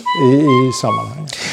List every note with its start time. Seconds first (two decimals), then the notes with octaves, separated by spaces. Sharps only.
0.05 B5
0.47 C6
0.87 C#6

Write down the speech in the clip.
i, i sammanhanget.